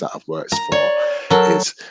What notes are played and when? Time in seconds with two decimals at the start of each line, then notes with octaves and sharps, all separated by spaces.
0.52 A#5
0.72 C#5 D5
1.30 F#3 A4 A#4